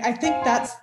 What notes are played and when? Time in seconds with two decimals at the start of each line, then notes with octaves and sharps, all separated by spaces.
0.24 C4 F5 G#5
0.42 G#5 C6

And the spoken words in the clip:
i think that's